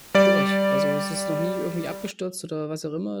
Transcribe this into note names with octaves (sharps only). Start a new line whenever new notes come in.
G3 D5